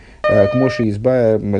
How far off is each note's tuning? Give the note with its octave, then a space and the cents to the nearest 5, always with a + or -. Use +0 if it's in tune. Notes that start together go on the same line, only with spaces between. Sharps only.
D#5 -45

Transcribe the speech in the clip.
Э, к Моше изба,